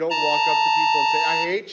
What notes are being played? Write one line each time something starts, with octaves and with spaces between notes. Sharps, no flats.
A5 A#5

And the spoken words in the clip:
don't walk up to people and say, I hate